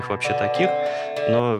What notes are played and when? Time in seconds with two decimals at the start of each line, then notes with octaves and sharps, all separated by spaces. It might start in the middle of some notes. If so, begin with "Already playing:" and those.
Already playing: B2
0.24 D3
0.55 C4
0.86 A3
1.16 D3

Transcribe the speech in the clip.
их вообще таких. Но